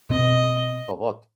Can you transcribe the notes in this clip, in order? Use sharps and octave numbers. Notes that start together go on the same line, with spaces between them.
B2 C4 D#5